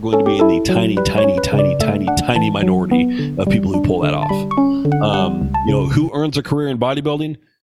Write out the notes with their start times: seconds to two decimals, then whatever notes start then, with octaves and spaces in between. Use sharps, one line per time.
0.13 C#4 A4
0.26 G4
0.39 E4 A4
0.69 F#3
0.97 G3 B4
1.18 C#5
1.24 C#4
1.38 B4
1.53 C#3
1.59 D5
1.80 A3 E5
2.07 D4 F#5
2.36 E3 A5
2.63 F#3
2.91 B3
3.19 D3
3.47 G3
3.74 D4
4.02 D3
4.22 A5
4.29 G3 B5
4.51 C#6
4.57 C#4
4.85 D3
4.92 F#5
5.13 G3 F#5
5.41 C#2
5.54 A5
5.68 C#3